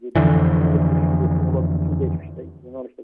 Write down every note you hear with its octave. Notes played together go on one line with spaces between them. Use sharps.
F2 D3 E3